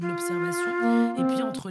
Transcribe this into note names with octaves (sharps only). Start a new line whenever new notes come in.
F4
A#3
C4